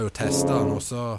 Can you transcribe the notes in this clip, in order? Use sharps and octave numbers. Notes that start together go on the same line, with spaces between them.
F2 G#2 C#3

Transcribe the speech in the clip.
jo testa han også